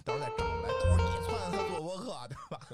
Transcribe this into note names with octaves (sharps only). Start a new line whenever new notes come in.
A4
E2 A#4
C5
F2
A#4
A4
G4
A4